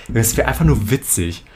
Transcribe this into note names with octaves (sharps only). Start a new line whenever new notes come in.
G1
B1
C2
A3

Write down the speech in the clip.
Das wäre einfach nur witzig.